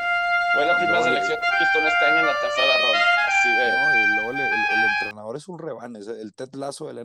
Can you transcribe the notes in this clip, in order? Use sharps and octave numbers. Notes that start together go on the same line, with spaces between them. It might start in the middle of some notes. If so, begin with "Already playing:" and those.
Already playing: F5
F5
G5
F5
D5
D#5
F5
G#5
G5
G5
G#5
G5
G#5